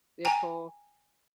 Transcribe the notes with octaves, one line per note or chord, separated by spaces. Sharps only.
G5 G#5 A#5